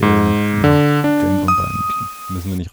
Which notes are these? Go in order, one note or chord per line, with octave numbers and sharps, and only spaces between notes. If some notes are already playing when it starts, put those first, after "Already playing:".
G#2
D3
D4
D#6